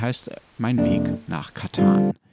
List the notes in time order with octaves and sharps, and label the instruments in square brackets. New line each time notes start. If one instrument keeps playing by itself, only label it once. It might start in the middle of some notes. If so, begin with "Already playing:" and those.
[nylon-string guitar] F2 C3 A#3 D4
D3 G3 C4 F4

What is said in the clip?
heißt Mein Weg nach Katan.